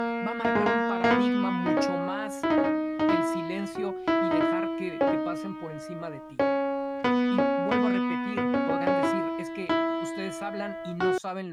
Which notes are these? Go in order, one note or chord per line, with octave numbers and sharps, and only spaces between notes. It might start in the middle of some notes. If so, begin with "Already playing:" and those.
Already playing: A#3
A#3
G#3
A#3
A#3
B3
D#4
C#4
E4
D#4
C#4
D#4
D#4
E4
F#4
E4
D#4
E4
C#4
D#4
C#4
B3
C#4
B3
B3
C#4
C#4
C#4
E4
E4
F#4